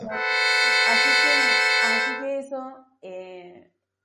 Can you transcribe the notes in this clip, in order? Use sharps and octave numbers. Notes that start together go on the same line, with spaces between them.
A4 B4 C5 F#5